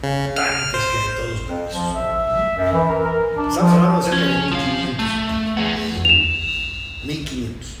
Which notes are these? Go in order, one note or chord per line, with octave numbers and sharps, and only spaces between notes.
C#3
F6
C5
F2
F3
E5
F#2
E3
A#4
A#4
D4
F3
C#4
F3 F5
A3
B3 G#4
E7 F7